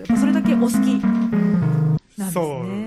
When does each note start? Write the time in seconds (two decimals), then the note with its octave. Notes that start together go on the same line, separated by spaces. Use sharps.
0.10 A#3
0.16 G#3 C4
0.44 G3 A#3
0.74 G#3 C4
1.03 G3 A#3
1.33 F3 G#3
1.54 F3
1.62 C3 D#3